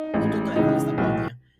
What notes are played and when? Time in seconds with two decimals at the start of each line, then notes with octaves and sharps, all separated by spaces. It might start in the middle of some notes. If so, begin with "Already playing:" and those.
Already playing: D#4
0.14 A1 G#2 E3
0.55 C#2 C#3 E3 D#4
0.98 B1 A2 E3